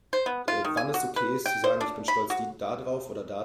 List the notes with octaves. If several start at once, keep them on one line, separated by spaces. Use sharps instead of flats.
C5
B3
F4
D#3
G#5
F#4
B4
G5
C5
D4
B5
F#4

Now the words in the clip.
äh, wann es okay ist zu sagen, ich bin stolz die, da drauf oder da